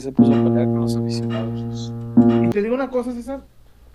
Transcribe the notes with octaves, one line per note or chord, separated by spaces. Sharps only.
A#2
A#2